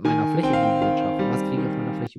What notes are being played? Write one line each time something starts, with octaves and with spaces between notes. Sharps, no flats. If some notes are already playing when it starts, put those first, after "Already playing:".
D#3 G#5
C4 G5
F5
G5
D#3 F5
G3
D#3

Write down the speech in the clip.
meiner Fläche gut wirtschaften? Was kriege ich auf meiner Fläche